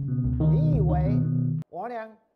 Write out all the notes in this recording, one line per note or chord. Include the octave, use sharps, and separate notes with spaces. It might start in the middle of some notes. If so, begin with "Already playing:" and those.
Already playing: C#3
B2
C#2
D#3 D#4
B2
C#2
D#4
B2
B2